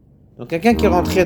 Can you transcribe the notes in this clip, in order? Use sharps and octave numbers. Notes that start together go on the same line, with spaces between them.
D#2 D#4
F2